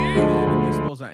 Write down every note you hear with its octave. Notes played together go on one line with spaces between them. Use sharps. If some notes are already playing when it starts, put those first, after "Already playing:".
Already playing: D2 B5
D3 F3 G#3
D2